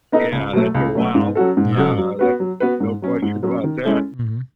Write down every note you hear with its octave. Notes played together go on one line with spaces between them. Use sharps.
B3 D#4 A4 D#5
C#2
B2 F#3 A3
C#2
B2 F#3 A3
G#2
F#3 C#4 F#4 A4
G#2
F#3 C#4 F#4 A4
F#3
B3 F#4 B4
F#3
B3 F#4 B4
G#2
F#3 C#4
G#2
F#3 C#4
D#3
G#3 C#4 E4 A4